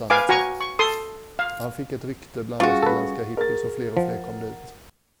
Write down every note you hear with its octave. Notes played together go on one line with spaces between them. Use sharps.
B4 F5 G#5 D6
F#4 G#5 A#5 C#6
C#6
A4 C6 D#6
F5
G3 C#4 F4 F#4 G#4 C#6 A6
A4 B4
G#4 A#4 A6
F3 F#5